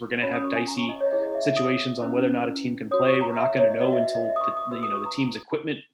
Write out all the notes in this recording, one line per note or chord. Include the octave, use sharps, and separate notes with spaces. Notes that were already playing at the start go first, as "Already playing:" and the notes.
C#4 F#4 A#4 C#5 B5
D#6
C#6
G#5
A#5
C#6
D#5
C#5
E4 G#4 C#5 D#5
D#5
E5
E5
D#6
C#4 E4 B4
F#4 C#5 D#6
C#6
A#5
E5
C#5
D#5
F#4 B4 D#5
E5
E5
D#5
E5
D#6
C#6
D#6
F#4 B4 E6
D#6
C#6
A#5